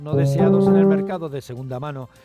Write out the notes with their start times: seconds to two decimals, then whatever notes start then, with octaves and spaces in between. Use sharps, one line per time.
0.13 C#3
0.39 G3
0.66 G3